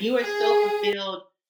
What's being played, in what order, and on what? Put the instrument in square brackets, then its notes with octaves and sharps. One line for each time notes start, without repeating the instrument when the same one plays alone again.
[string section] G#4